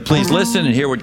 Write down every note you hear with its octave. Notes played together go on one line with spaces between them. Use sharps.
D3
G3
F3
A#3